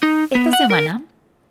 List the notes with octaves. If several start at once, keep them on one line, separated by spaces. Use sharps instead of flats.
D#4
B3
F#5
A#4